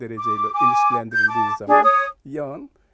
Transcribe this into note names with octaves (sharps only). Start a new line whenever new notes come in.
D6
G#5 D6
G6
A5 D6
D4 G#4
C#5 D#6